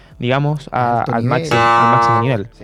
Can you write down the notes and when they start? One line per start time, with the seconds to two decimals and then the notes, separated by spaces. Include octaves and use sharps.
1.51 A#2